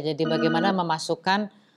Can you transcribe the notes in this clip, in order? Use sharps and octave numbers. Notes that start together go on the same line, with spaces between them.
A#3 E4 D#5 F#6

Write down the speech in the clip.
Jadi bagaimana memasukkan